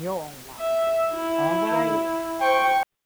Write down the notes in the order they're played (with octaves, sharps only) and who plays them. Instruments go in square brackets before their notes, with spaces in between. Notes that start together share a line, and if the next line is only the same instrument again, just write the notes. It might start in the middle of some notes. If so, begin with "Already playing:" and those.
[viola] E5
E4
[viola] C5 C#6 [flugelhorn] G5